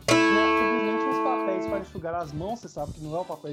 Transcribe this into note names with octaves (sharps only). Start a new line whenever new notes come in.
A3 E4